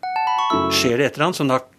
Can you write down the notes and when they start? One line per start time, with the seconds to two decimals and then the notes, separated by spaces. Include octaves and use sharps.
0.03 F#5
0.16 A5
0.27 B5
0.39 C#6
0.50 F#2 C#3 A3 E4 E6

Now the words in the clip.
skjer det et eller annet som da